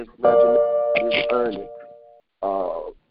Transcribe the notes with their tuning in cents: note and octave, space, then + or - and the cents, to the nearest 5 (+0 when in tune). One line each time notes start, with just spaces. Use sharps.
A#4 +0 D5 +5 F5 +25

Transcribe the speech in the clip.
imagination. I didn't earn it. Uh,